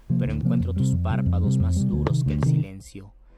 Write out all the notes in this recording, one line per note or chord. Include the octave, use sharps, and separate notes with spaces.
C3 F3 A#3
D2
C3 F3 A#3
F2
C3 G3
F2
C3 G3
F2
C3 G3
F2
C3 G3
D2
C3 D#3
D2
C3 D#3